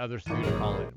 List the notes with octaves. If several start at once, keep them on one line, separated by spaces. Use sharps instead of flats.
G#1 E3 C#7 D#7
A1 A#2 C#3 F#3 G#4 A#4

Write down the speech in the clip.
other stooge call in,